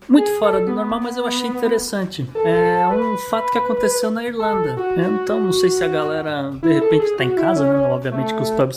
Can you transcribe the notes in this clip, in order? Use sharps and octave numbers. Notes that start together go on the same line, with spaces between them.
G#4
A4
B3
A4
A4
A4
B4
A4
F#4
E4
A4
G#4
F#4
E4
C#4
C#4
A3